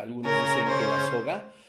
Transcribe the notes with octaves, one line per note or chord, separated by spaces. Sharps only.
C#3 A#4
C#3 C5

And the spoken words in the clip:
Algunos dicen que la soga